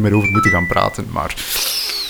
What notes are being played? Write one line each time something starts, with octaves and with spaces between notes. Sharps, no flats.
D#7
D7
E6
B6